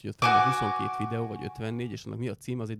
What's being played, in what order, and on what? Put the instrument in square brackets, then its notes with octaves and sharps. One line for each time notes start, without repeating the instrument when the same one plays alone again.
[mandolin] F#4 G#5 D6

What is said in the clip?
hogy ott fenn van 22 videó, vagy 54, és annak mi a cím, az egy